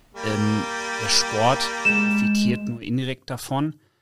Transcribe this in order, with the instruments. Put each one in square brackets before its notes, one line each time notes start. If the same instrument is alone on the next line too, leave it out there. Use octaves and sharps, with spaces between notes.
[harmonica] G3 A#3
[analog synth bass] G#3 [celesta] E7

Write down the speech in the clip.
ähm, der Sport profitiert nur indirekt davon